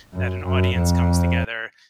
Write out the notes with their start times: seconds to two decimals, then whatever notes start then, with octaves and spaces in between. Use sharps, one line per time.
0.13 F#2
0.45 F#2
0.77 F2